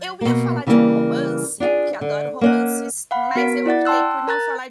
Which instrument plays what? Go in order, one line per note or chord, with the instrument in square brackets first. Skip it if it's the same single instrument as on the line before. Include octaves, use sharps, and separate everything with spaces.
[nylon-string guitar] B2 A#3
C#3 E3 G3 A3 A#3
D4 F4 F#4 G#4
D3
A#3 C#4 C#5 D#5 F#5
[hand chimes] F5 F#5 B5
B3 F#4 A#4 B6 D7
E4 D5 F#5 A6
G5 A5 C6 E6 F#6
A#4 A#5 F#6 A6